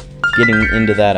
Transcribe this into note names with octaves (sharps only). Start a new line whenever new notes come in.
F6
A6
B6
G6
C#7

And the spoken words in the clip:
Getting into that